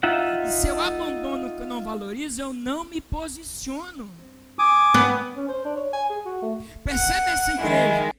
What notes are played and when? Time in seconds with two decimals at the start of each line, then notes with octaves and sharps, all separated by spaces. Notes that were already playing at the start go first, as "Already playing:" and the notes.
0.03 D#4 F4 E5 F#5
4.59 G#5 D6 D#6
4.94 B3
5.37 C#4
5.49 C5
5.65 D4
5.76 C#5
5.93 G#5
6.09 G#4
6.25 F#4
6.42 A3
6.91 F#5
7.60 D#3 G#3 E4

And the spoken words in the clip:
E se eu abandono o que eu não valorizo, eu não me posiciono. Percebe essa igreja,